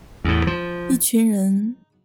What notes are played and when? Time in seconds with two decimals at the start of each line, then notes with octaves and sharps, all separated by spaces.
0.24 E2 A2
0.47 F3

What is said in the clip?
一群人